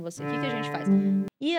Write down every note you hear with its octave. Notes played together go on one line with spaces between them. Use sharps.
D3
G3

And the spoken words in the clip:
você, o que, que a gente faz? E